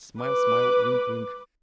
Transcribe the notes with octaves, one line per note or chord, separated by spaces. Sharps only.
B4 D6